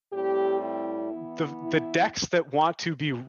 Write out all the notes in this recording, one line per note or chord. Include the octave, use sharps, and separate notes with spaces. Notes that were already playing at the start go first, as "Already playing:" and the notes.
A2 G3 C4 G4
E4
E3 B3
E4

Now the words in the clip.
the the decks that want to be